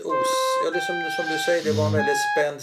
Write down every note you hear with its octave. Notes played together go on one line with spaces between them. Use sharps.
C5
G5
G5
G#2
G#5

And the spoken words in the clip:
os... Ja, det som, du- som du säger, det var en väldigt spänd